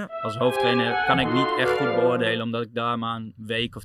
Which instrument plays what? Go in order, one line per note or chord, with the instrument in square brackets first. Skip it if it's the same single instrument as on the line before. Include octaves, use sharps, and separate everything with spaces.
[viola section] E5
G4 C5 G#5
A4 F#5 G#5
D#4 F4 F#4 A4 C6
F#4 A4 B4 D5 F5
F3 B3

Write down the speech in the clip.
ja. Als hoofdtrainer kan ik niet echt goed beoordelen, omdat ik daar maar een week of